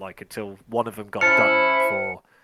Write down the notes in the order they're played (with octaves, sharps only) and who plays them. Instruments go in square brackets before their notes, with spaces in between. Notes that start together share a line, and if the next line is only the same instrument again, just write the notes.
[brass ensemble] C#4 E4 [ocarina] C5 [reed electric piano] A5 F6 [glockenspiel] C#7